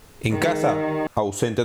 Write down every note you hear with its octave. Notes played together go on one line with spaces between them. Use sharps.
D#3 G#3
G3